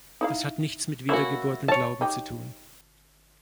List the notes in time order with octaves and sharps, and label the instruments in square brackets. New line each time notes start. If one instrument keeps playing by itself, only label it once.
[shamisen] D#4 E4 F5
[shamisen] A3 A#3 C#4 [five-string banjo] E4 F#4
[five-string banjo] C#5 A5
[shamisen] D#4 G4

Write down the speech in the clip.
Das hat nichts mit Wiedergeburt und Glauben zu tun.